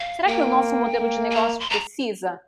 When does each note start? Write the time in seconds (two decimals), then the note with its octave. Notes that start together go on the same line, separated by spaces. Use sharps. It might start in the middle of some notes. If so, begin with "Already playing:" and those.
Already playing: F5
0.27 A#3 G5
0.99 A#3
1.30 G#5
1.35 A#5
1.60 C6
1.70 A#5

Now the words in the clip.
Será que o nosso modelo de negócio precisa